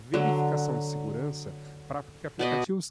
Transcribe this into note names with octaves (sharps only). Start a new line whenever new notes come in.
D3 F#3
B2 D5 D#5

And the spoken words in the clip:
verificação de segurança para que aplicativos